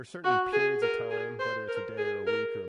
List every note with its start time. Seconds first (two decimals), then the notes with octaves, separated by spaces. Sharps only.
0.24 F#4
0.53 G#4
0.82 A#4
1.10 G#4
1.40 C5
1.69 A#4
1.97 G#4
2.27 A#4